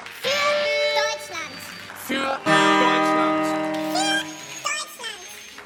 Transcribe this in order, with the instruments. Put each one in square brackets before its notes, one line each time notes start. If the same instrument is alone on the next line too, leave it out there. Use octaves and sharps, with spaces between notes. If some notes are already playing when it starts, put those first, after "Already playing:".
[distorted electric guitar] G#2 G3
[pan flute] D5
[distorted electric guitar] A4
[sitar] D#3 G3 D#4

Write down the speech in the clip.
Für Deutschland. Für Deutschland. Für Deutschland.